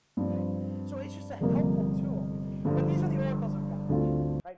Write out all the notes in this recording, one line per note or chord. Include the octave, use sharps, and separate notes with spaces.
G2 F3 C4
G1 F2 C3 G3 A#3
G1 G2 D3 F3
D2 D3 A3 C4 F4